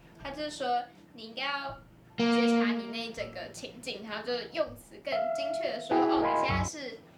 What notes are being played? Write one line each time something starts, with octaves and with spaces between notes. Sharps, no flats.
A#3
E5 F5
E4 F#4 G#4 G5 G#5
A#4 D#5 F5 G#5 B5 C6
C2 F#2 E6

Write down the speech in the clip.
他就是说，你应该要觉察你那一整个情境，然后就用词更精确的说，哦，你现在是